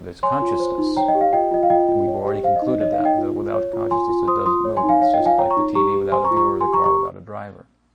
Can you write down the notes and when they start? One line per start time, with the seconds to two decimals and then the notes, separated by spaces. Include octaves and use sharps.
0.23 C#5 G#5 C6
0.42 F4
0.60 C5
0.78 D#4
0.96 C#5 G5 A#5
1.08 D#5 G5
1.15 G4
1.21 F5
1.33 F4 D#5 G5
1.51 F4 D#5
1.63 F5
1.70 F4 D#5 G5
1.88 F4
2.07 C#5
2.25 G4
2.43 C5 F5
2.56 D#5
2.62 D#4
2.68 D#5
2.81 C#5 D#5
2.93 F5
2.99 D#4
3.05 D#5 G5
3.18 F4
3.36 F4
3.54 C#5
3.73 F4
3.91 F4 G#5 C6
4.09 F4
4.28 C5 C6 D#6
4.46 F4 C6 D#6
4.65 C#5
4.77 G#5 C6
4.84 D#4
4.89 F5 G#5
5.02 C#5 F5
5.14 D#5 G5
5.19 F4
5.26 F5 G#5
5.38 C#5 G5 A#5
5.50 A#5 C#6
5.56 D#4
5.75 G4 A#5 C#6
5.94 G4
6.12 C5 G#5 C6
6.25 A#5 C#6
6.31 F4
6.37 A#5 C#6
6.48 G4
6.61 G#5 C6
6.68 G4
6.73 A#5 C#6
6.85 G4 A#5 C#6